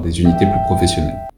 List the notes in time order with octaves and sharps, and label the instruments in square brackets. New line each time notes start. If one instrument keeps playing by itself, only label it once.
[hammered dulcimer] E5 G5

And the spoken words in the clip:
des unités plus professionnelles.